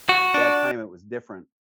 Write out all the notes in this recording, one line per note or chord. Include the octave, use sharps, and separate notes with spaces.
F#4
D4